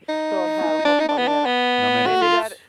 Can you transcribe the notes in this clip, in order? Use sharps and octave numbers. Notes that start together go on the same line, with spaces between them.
D#4
D4
D#4
D4
B3
D4
B3
F#4
F4